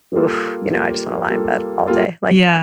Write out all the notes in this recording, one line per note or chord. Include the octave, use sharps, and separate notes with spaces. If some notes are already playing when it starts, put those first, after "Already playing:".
G3 A#3 F4 A4
G3 A#3 F4 A4
G3 A#3 F4 A4
G3 A#3 F4 A4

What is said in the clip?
oof, you know, I just want to lie in bed all day, like Yeah.